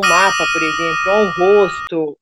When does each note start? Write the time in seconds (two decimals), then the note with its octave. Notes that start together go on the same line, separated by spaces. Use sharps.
0.03 D6 D#6 F6 A#6 D#7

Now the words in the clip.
um mapa, por exemplo, a um rosto,